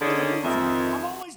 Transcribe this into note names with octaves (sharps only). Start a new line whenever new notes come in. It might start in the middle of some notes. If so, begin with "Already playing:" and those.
D3 D#3 C#4 D#4 G#4 D5
F2 D#3 E5